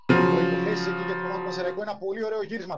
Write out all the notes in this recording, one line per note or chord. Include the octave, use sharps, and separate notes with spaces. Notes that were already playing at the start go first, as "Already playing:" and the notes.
C#3 F3 F#3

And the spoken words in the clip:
Προποθέσει εκεί για την ομάδα του Πανσεραϊκού. Ένα πολύ ωραίο γύρισμα.